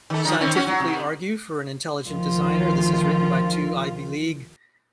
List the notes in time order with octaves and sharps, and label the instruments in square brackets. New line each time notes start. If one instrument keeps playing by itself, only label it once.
[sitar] D#3 A4
D#3 F3 D#4
D#3 C4 C#4
C#4 F#4
F#3
C3
[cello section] D2 D#3 F3 F4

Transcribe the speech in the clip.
scientifically argue for an intelligent designer. This is written by two Ivy League